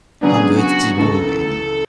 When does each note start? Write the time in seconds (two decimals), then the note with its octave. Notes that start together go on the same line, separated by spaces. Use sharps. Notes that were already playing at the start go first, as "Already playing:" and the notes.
0.21 C#3 F#3 B3 D4 G#4
0.59 F#4
0.98 C#2 C#3 E3 A4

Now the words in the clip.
他们就会寄目录给你，